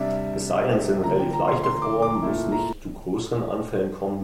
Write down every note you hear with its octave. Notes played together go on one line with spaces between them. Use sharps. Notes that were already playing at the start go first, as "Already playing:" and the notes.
Already playing: C3 G3 D4 E5
D3 F3 A#3 A#5
G5
A#5
C6
C6
D6
D6
A#2 A3 E4
A#5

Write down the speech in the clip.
Es sei denn, es sind relativ leichte Formen, wo es nicht zu größeren Anfällen kommt